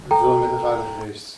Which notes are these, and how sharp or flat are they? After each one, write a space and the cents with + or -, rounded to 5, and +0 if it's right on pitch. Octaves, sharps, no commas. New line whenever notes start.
A4 +0 G5 -5 A#5 -10